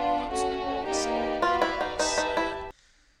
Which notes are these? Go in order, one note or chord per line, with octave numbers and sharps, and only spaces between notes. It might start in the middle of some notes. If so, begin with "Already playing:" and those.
Already playing: B3 D4 F4
A3 C#4 F#4
A#3 D#4 G4 B4 D5
F4 F#4 B4 D5 F5
E4
D#4
D#4 G4 B4 E5 A5
D#4
E4